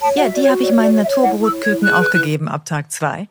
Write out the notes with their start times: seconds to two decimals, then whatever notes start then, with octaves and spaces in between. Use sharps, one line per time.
0.02 C#5 A5
0.17 F#4 F#5
0.26 E5
0.31 F#4 D5
0.43 C#5
0.47 F#4
0.62 C#5 D5
0.77 F#4
0.82 D5
0.93 C#5
1.02 E5
1.08 C#5
1.23 E4 F#5
1.38 E4 E6
1.53 C#5
1.64 G#6
1.68 E4
1.83 G#4 F#6
1.99 B4
2.14 E4